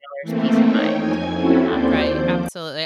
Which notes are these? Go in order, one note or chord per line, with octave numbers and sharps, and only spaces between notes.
E3 A3 A#3 C4
D#4 C#5 G5
F2 G#5 G#6
C4 C#4 E4 F#4 A4
D#2 C5 D5 G6
F3